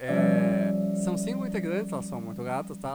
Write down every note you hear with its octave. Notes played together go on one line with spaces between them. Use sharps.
F3 G3 C#4 D5 E5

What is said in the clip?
É, são cinco integrantes, elas são muito gatas, tá?